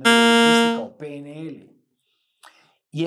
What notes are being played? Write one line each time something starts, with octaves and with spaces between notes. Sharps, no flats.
A#3